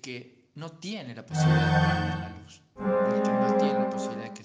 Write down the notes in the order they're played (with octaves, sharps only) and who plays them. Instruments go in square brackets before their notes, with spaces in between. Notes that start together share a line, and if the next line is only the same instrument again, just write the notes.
[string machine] F2 D#3 F#5 A5 C#6 G6
[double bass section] G3 G#3 C4